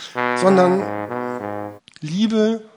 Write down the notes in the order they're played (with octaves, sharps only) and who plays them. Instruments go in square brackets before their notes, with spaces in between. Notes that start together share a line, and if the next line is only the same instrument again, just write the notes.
[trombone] B2
C#3
G#2
B2
G#2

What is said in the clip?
sondern Liebe